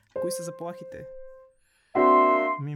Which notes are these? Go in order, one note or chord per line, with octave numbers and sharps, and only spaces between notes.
C5
A#3 C4 D4 F#4 E5 C6